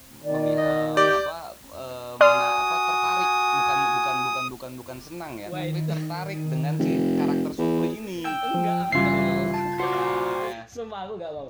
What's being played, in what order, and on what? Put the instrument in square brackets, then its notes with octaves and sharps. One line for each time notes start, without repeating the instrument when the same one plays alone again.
[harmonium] D#3 [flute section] D5
[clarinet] D#5
[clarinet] G4 [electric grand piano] D5 [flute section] D6 G6
[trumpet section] F#4 G#5 [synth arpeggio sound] D5 C6 F6 [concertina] D#6
[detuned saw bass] D#3
[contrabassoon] F1
E2
[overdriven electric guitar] G5 [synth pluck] E6
[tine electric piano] F3
[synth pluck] G1 C#3 G3 [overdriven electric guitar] E3 [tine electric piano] F4 C7
[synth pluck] A5
[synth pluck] F#4 [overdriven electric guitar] C5 D5